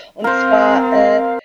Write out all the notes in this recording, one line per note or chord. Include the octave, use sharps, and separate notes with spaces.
C4 A#4 C5 F5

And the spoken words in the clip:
Und zwar, äh,